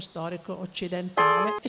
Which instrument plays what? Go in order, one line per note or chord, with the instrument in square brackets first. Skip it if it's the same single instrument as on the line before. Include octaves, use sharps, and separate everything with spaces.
[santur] G#4 C6 D#6 [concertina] A4 D5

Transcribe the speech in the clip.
storico occidentale e